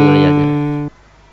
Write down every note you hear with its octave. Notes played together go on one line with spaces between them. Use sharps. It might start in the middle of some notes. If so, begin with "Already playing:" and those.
Already playing: D3